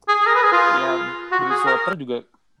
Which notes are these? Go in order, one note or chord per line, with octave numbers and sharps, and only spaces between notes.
G#4
G#4
A#4
B4
G#4
F4
F#4
G#4
A#4